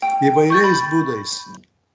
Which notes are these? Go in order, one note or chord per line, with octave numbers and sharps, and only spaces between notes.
G5
C#6 G6 A6
B5